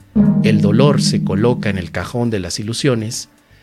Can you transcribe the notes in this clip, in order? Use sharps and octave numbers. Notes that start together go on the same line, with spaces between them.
D#3 G3 G#3 A#3